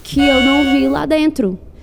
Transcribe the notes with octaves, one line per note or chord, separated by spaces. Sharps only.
C#5 F#5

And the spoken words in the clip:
que eu não vi lá dentro.